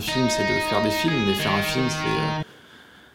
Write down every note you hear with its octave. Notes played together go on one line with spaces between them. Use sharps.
D#4
G#4
D#3